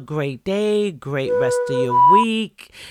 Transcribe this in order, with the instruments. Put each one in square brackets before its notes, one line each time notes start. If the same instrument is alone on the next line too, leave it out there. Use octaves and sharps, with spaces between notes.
[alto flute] B4
B5